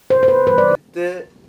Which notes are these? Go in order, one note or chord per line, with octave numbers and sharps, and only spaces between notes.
C3 C5
C5
B4
E3 G3 B4
D5